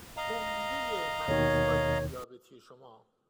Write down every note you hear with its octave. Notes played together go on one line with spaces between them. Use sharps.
D#5 F5 A#5
D#2 B2 D#3 C#5